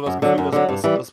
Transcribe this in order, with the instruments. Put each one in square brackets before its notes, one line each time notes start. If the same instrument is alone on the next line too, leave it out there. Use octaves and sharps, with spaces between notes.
[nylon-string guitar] F#2
D3 F#3
F#2
D3 F#3
G2
E3 G3